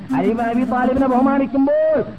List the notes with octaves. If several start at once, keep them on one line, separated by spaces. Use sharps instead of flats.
C4
B3
A#3
A3
G#3
A3
A3
A#3
C#4
A#3